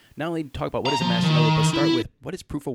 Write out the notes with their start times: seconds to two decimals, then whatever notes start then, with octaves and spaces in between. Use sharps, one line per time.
0.86 A#5
1.01 F3
1.23 D#3
1.74 E4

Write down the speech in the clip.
Not only talk about what is a masternode, but start with what is proof of